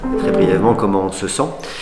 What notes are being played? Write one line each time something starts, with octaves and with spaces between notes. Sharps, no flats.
C4
A3
G3
G3
E3